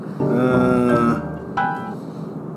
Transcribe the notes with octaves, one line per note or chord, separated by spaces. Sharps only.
D3 F#3 D4 D#4 G4
C#2 F#2
D#2 D4 D5 G6
G5 G#5 B5 E6 F#6 G6